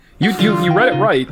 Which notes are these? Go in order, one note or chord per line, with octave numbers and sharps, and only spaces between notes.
F#4
D3 E3 G3 F4
D#3 G5
D4 G#4
C#3 D#4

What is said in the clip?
you you you read it right.